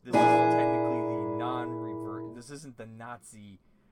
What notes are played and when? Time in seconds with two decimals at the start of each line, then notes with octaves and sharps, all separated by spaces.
0.13 A#2 D4 E4 G#4